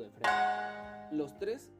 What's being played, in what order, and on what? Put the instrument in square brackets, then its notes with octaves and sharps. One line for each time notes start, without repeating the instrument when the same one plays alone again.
[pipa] G#3 F#5